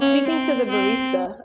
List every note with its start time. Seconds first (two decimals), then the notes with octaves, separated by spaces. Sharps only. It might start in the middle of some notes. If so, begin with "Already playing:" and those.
Already playing: C#4
0.29 C4
0.69 C4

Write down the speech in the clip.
speaking to the barista